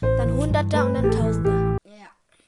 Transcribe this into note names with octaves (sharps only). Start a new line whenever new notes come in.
A1 C5
E3
G2
A3 B4
A1
G4
A4
E3
A1 G4